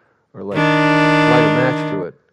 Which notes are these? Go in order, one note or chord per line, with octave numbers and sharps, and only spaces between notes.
D#3 D4